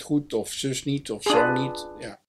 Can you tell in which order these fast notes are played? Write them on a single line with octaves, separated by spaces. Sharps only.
G#4 D4 F4 B4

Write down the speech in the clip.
goed, of zus niet, of zo niet. Ja.